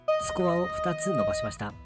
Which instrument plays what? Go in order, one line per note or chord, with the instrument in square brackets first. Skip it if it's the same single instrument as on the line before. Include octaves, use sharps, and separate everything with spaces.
[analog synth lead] D#5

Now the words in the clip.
スコアを2つ伸ばしました。